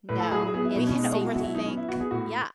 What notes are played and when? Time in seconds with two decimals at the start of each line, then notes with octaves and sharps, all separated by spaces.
0.09 A2 B4
0.20 A4
0.31 F#3 G#4
0.42 G#4
0.54 B3 G#4
0.65 E4
0.76 B2 D#4
0.87 C#4
0.99 G#3 D#4
1.21 B2 F#4
1.28 E4
1.36 F#4
1.43 F#3 E4
1.55 D#4
1.66 B3 C#4
1.77 E4
1.88 B3 F#4
2.00 G#4
2.11 A2 F#4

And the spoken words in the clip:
No. we can safety. overthink Yeah.